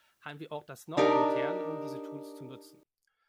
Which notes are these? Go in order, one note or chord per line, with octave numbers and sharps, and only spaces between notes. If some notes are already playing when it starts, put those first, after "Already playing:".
D4 D#4 G4 A#4